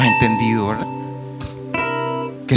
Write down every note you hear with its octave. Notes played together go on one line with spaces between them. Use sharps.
A5 A#5
E4 A#4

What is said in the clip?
has entendido, ¿verdad? Que